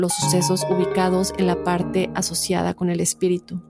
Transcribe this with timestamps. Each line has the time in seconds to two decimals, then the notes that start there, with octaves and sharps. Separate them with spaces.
0.10 G#5
0.22 D3 G3 D4 A#5
0.41 A#5
0.61 D#5
0.71 G#4
0.81 G4
0.91 G#4
1.40 A#4
1.80 D#3 A#3 D4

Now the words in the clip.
los sucesos ubicados en la parte asociada con el espíritu.